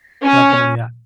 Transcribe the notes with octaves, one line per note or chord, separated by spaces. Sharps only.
C#4